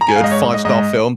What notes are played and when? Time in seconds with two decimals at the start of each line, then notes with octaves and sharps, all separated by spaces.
0.01 A#5
0.08 G#5
0.16 F5
0.20 G#2 D#5
0.31 C#5
0.42 G#2
0.54 D#5
0.65 G#2 D#5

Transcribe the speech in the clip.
good five-star film.